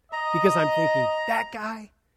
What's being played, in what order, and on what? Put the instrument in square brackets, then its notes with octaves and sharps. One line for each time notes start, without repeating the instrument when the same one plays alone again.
[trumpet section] D#5 [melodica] A#5